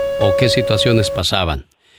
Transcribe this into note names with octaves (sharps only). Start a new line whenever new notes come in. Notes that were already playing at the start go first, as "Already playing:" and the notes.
Already playing: C#5
C#5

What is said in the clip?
o qué situaciones pasaban.